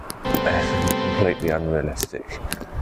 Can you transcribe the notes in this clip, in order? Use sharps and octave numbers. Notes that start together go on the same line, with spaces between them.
C3 G3 A3 B3 C4